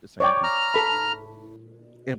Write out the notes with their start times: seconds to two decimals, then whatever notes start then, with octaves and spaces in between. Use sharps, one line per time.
0.20 C#5 D5 G5
0.44 A#5 F6
0.74 A4 B5